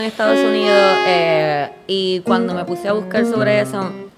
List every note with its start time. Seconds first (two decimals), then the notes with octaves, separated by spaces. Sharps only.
0.25 C#4 F#4
0.63 G#4
2.27 A#3
2.51 F#2
2.67 F4
2.89 F#3
3.16 A#3
3.35 C3
3.82 G3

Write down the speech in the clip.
en Estados Unidos eh, y cuando me puse a buscar sobre eso,